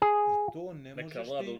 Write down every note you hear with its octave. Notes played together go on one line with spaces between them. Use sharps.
G#4